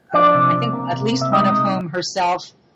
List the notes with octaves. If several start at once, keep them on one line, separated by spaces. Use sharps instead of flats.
F3 D4 D5
C3
C3
A#3
C3
C3
E5
G#3 D#4 D#5
C3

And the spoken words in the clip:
Uh, I think at least one of whom herself